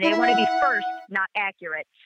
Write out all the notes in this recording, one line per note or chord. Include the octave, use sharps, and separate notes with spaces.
E4
E5
F#5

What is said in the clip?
They want to be first, not accurate.